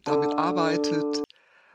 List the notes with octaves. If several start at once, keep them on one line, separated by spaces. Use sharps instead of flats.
D3